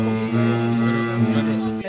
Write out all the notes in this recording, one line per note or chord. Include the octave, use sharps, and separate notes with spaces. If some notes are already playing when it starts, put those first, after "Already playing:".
Already playing: A2
A#2
A#2
A2